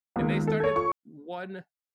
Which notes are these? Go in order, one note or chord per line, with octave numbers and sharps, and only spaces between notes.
C#2 D#3 G#3 A#3 B3
A4
A4 C#5 G#6
F4 A4 C#6